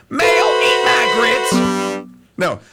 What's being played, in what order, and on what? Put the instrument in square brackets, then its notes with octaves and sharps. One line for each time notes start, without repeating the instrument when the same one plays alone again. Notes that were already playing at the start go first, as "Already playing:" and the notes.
[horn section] F#4 C5 [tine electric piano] A4 B4 E5 [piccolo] B5
[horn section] G2 G3 [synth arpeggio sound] F#3 B3 D6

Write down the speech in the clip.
male, eat my grits. No,